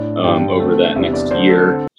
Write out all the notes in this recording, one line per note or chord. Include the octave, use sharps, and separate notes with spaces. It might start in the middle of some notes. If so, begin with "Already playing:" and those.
Already playing: A2 D4 D5
G2 D3 G3 D4 G5
D3 A3 C4
E2 C3 G3 D4 E5
D5
D3 A3 D4 C5
A4
D3 C4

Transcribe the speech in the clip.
um, over that next year.